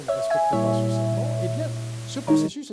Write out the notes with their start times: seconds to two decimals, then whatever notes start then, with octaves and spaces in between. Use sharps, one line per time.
0.08 C#5 E5
0.30 E5 G#5
0.53 A#2 G3 A#3 E4 C#5 E5
2.27 D#3 G#3 D#4 A#4 C#5